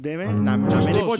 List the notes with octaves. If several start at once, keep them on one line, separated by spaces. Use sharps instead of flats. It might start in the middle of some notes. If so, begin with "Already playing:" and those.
G#2
F1 G#2 D#3 F3 F#3